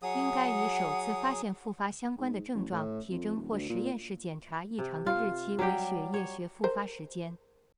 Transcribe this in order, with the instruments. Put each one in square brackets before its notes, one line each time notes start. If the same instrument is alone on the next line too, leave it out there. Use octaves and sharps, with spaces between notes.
[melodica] F#3 G#4 D#6 [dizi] F#5
[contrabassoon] G#2
A1
A2
F2
D#1
D2
A#2
[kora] C3
F4
F#3 G3 G4 G5
C#5
[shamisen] A#4 C5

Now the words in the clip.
应该以首次发现复发相关的症状、体征或实验室检查异常的日期为血液学复发时间。